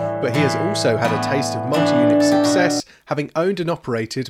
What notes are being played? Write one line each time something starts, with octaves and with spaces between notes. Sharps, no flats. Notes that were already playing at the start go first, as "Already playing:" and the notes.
Already playing: A2 E3 G3
A2 E3
A2 E3 B3
A2 E3 D4
A4
G4
B2 F#4